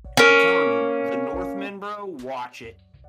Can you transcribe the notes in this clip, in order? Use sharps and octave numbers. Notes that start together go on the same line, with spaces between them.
A#3 C#4